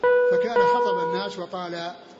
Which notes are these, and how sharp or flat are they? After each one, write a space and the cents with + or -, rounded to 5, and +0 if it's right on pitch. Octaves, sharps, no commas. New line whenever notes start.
B4 -5
B4 -30